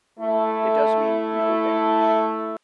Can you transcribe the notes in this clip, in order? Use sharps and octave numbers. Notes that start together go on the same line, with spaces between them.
A3 E4